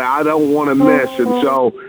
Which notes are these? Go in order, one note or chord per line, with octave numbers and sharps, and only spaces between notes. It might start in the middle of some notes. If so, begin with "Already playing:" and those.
C4
B3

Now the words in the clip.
I don't want to miss. And so